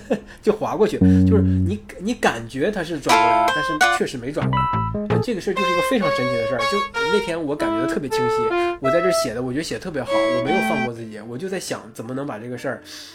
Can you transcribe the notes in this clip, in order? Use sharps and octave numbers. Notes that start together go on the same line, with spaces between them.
F#2
E4 F4 A4 F5
C5
F4 D5 F#5
C2
B5 E6
A1
G#3
A#1 G#4 A4
C5
C#5
C#5
A#4
E4
A4
F4
E5
E4 C#5
A3 G5